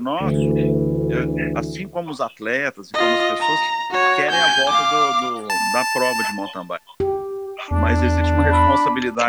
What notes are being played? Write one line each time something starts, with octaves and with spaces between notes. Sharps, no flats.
D2 E3
F4 D#5
A#5
F#4 C#5
G#5 G6
F5 D6
A5
G4
E2 D4
B5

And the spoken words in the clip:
nosso, é, assim como os atletas e como as pessoas, querem a volta do, do da prova de mountain bike mas existe uma responsabilidade